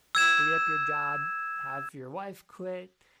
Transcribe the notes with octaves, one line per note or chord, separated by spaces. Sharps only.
E6 G#6 E7